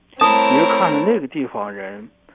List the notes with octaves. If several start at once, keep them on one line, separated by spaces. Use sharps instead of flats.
A3 C4 E4 A#4 C#5 A5 D#6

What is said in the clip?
你会看到那个地方人